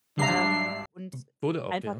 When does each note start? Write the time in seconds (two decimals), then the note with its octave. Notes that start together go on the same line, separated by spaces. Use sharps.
0.19 G#1 G3 D4 E5 A#5 C7